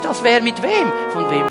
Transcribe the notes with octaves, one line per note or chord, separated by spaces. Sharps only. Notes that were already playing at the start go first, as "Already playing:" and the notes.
Already playing: G2 E3 A3 B3 B4
B1 B2 F#3 A#3
A#3 A#4
D3 F3 G#3 G#4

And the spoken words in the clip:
das, wer mit wem? Von wem